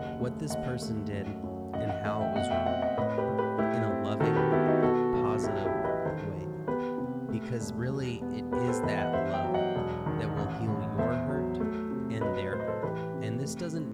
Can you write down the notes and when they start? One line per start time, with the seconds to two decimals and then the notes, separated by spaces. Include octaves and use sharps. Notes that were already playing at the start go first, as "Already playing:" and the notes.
Already playing: F#1 D#2 D#5 F#5
0.19 A3
0.50 D#2 D#5 F#5
0.82 A3
1.12 F#2
1.43 F#2
1.73 A1 D#5 F#5
1.89 D#5 F#5
2.05 A3 D#5 F#5
2.20 E5 G5
2.35 B2 D#5 F#5
2.50 E5 G5
2.66 C4 D#5 F#5
2.82 D#5 F#5
2.98 A2 B4 D#5
3.18 G4 B4
3.28 A2
3.39 G4 B4
3.58 A3 E4 G4
3.89 C4
4.20 D#3 F#4 A4
4.36 G4 B4
4.51 B3 E4 G4
4.66 D#4 F#4
4.82 B2 F#4 A4
5.13 B1
5.43 F#3 E4 G4
5.65 E4 G4
5.74 A1
5.84 B4 D#5
6.05 D#3 A4 C5
6.36 F#3
6.67 B3 G4 B4
6.98 C3
7.29 A3
7.60 E1
7.91 G3
8.21 B3
8.51 B3 G4 B4
8.68 A4 C5
8.83 E3 B4 D#5
8.98 D#5 F#5
9.13 G2 C5 E5
9.34 E5 G5
9.44 F#3
9.54 D#5 F#5
9.75 E1
10.06 D#3
10.37 A1
10.67 A2
10.98 E2 C5 E5
11.29 F#3
11.60 A3
11.91 C3
12.21 F#3 B4 D#5
12.52 A2 C5
12.60 D#5
12.68 A4 C5
12.83 E3 G4 B4
13.14 C3
13.45 A3
13.75 C4